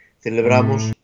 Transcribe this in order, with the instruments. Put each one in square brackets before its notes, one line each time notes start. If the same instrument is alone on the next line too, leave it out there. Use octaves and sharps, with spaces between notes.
[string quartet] A2